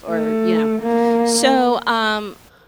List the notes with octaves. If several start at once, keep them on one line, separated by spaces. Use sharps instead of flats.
A3
A#3